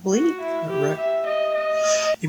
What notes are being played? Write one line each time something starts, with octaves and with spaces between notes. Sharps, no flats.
F#4
E4
G4
E5
D#5
D#5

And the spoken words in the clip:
bleak. Right. You